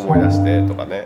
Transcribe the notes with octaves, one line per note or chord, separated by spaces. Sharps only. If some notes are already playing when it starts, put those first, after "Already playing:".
D#3
F2
G2